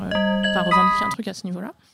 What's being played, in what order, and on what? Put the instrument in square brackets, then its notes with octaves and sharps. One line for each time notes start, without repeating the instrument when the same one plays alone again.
[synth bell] G3 D#5
D#5 G#6 F#7
[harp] B5 D#6 [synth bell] B6